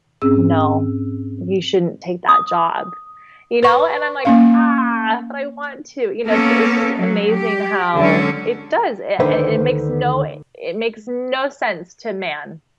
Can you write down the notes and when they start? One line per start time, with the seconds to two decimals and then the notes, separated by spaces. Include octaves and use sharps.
0.22 G#2 C4 C#4 G#4 E6
2.28 D#6
3.63 B4 C#6
4.25 A#3 C#4 F5
6.28 A#3 B3 C#4 A4
6.98 F#3
7.30 G4
7.98 D3 F#3 G#3 C#4
9.20 D2 D3 D#3 B4 C5 E5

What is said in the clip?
no, you shouldn't take that job you know and i'm like ah but i want to you know so it's just amazing how it does it, it makes no it makes no sense to man